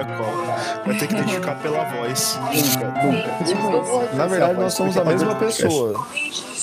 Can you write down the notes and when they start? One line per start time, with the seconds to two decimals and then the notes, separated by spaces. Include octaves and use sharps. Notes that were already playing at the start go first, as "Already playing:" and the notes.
Already playing: A#2
0.08 F3
0.23 F3
0.39 A#2
0.54 A2
0.68 A3
0.84 A3
0.99 A2
1.14 C3
1.29 F#3
1.44 C3
1.60 A3
1.74 F#3 F5
1.89 C#3
2.05 A3
2.20 A3
2.34 C3
2.50 C3
2.65 C3
2.79 C3
2.95 C#3 F5
3.10 A3
3.24 A3 F#5
3.41 C#3
3.54 F#3 A5
3.71 F#3
3.85 A#2
4.00 A3
4.16 A3
4.30 A3
4.46 A3
4.61 A3
4.75 A3 A5
4.91 A3
5.06 C3
5.20 A3
5.35 A3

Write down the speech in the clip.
é qual. Vai ter que identificar pela voz. Nunca, nunca. Tipo Na verdade, nós somos a mesma pessoa.